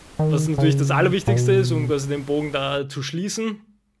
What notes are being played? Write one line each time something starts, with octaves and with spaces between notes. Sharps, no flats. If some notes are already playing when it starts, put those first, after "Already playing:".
D#3
C#3
A#2
B2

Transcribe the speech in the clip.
was natürlich das Allerwichtigste ist, um quasi den Bogen da zu schließen,